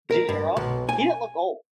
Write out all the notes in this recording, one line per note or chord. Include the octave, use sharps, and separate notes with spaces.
A#4
G2
B1
G#5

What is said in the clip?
De Niro, he didn't look old.